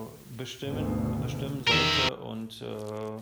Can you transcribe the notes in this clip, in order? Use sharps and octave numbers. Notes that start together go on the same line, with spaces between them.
G#1 D2 B2
E2 D#3 A#4 E5